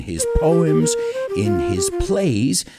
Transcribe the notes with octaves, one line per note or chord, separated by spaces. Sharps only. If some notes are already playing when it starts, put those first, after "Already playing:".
C5
A#4
G4
G4
A#4
C5
G4
F4
G4
F4
G4